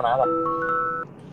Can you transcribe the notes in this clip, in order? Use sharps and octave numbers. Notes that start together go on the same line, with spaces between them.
E4 B4 E6
C#6
F#6
E6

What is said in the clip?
nada.